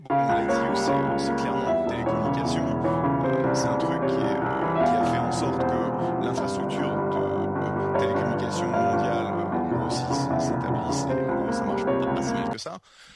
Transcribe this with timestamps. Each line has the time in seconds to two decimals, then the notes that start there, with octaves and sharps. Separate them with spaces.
0.10 C#3 F5
0.29 C#2
0.49 A#3 C#5
0.68 G3
0.87 C#3 C#5
1.07 C#2
1.28 A#3
1.47 G3
1.67 E2 E5
1.86 E1
2.06 E3 C#5
2.25 C#3
2.45 E2
2.65 E1
2.84 E3 C#5
3.04 C#3
3.23 C3 C5
3.44 C2
3.63 C2
3.82 E3
4.02 C3 C#5
4.22 C2
4.41 C2
4.62 E3
4.75 E5
4.80 E2 F5
5.00 E1
5.20 F3
5.40 C3
5.59 E2 C5
5.79 E1
5.99 F3
6.18 C3
6.38 G2
6.57 G1
6.77 G1
6.97 G3
7.16 G2
7.36 G1
7.55 G1
7.76 G3
7.94 G2 C#5
8.14 G1
8.34 G1
8.54 F3
8.74 G2 F5
8.93 G1
9.12 G1
9.32 F3
9.52 E2
9.71 F1
9.92 F1
10.10 C#3
10.30 E2 E5
10.50 F1
10.70 F1
10.89 C#3
11.09 C3 C5
11.28 C#2
11.48 A#3
11.68 G3
11.87 C3 C#5
12.07 C#2
12.27 A#3